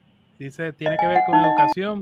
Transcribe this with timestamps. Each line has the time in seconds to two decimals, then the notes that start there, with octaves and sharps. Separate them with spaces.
0.86 D#5
0.99 G#5
1.16 F#5
1.33 D#4
1.44 D#5
1.58 A5